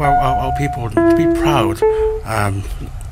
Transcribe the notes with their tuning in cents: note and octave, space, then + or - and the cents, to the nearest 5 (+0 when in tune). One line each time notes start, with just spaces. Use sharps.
F#5 -45
E4 +30
A4 -15